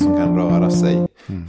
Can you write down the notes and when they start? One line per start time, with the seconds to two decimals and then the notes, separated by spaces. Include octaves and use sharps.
0.01 D4
0.25 F3
0.50 F3
0.74 F3